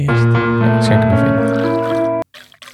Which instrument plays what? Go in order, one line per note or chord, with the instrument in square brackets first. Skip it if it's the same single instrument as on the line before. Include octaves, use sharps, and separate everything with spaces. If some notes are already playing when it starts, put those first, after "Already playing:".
[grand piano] A#2
A#2
A3
A3
C#4
A#3
E4
E4